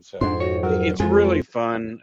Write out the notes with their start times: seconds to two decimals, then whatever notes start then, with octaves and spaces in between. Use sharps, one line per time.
0.21 F2 G#2 D4 C6
0.40 F#4 C#5
0.63 F#3 A#4
1.00 F2 G#3 F4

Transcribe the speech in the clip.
So it, it's really fun.